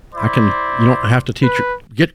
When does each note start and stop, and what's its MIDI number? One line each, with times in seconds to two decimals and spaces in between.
0.15 1.23 64
0.15 1.23 72
0.15 1.23 74
1.43 1.74 71